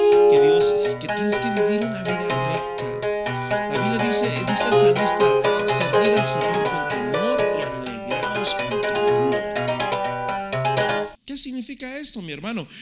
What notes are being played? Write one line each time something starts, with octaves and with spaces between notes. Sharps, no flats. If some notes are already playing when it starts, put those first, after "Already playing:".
Already playing: F4 G#4
G3
D3
G3
B2
G#3
B2 G4 B4
G#3
C3
F3 G#3
C3 G#4 C5
G#3
F3
B2
G#3
B2 G4 B4
G#3
B2 G4 B4
G#3 B3 D4
B2
C4
G#3 C4 D#4
D4 F4
C3 F4 G#4
F3 G#3 G4 B4
C3 G#4 C5
F3 G#3 B4 D5
B4
C3 G#4 C5
B4 D5
D#3 G#3 G#4 C5
G#4 C5
C3 G#4 C5
D#3 G#3
G#4
D3 G4 B4
F3 G#3
D3 B4 D5
F3 G#3
B2
G3
B2 G#4 C5
G4 B4
G3 F4 G#4
G4 B4
B2 B4 D5
G#4 C5
G#3 G4 B4
F4 G#4
B2
G#3
B2 F4 G#4
D#4 G4
G3 F4 G#4
G4 B4
B2
G3
C3
G#4 C5
D#3 G#3 G4 B4
D4 F4